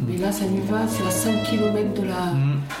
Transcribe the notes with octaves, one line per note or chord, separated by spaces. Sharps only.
D#4
A2
D#4
A2 C#5
D#4
E5
A2
F#3
B3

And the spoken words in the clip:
Mais là, ça lui va, c'est à 5 km de la.